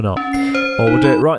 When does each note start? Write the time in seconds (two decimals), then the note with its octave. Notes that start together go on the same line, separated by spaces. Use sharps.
0.17 C#4
0.33 C7
0.55 C5
0.87 D#4
1.04 B5